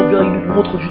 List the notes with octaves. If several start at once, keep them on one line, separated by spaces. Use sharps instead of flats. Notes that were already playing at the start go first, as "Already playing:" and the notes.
Already playing: B3 D4
F2
F2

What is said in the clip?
ou bien ils nous montrent du